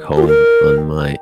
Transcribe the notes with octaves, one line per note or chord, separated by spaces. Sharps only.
G4
F4
A#4